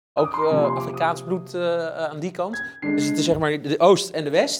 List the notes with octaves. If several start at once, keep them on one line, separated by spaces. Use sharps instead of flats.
D#6
D6
C6
A#5
C3 F3 A#3 G#5
C6
D6
D#6
G#6
D3 G#3 D4 C7
C7